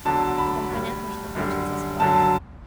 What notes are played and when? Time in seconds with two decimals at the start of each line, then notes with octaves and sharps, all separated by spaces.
0.05 E2 D3 F#3 A5
0.38 B5
0.70 A2 G3
1.35 F#2 D3 G3
2.00 F#2 D3 F#3 A5
2.16 A5